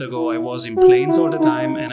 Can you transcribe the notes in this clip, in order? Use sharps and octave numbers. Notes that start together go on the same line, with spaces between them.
E4
F#4
E4
D#4